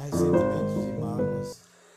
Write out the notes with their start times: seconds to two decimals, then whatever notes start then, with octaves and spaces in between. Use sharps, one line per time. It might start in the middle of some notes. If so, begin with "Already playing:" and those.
0.12 F2 D3 F3
0.33 G#1 C5
0.54 D#3
0.60 G#2
0.76 G#1
0.97 G#2 D#3
1.18 G1 B4